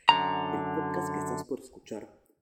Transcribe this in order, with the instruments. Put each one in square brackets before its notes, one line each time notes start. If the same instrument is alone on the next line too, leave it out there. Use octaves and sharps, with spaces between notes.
[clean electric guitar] F#2 D3 A#5